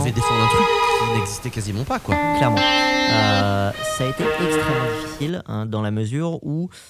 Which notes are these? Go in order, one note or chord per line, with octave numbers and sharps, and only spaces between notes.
G#4 A#4 B5 D#6
D4
C4
D#5
D#3